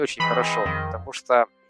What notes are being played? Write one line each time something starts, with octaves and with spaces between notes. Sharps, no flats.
E3 C4 G#4 D#5 B5
F2 D#3